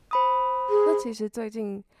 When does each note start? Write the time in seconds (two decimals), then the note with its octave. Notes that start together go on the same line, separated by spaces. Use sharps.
0.11 C5 B5 D#6
0.69 G#4